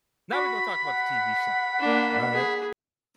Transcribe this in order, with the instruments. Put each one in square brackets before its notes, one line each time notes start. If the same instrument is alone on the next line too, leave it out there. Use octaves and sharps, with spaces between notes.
[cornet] F#4 [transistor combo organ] B5
[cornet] F#5
[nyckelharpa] A#3 D4
G#4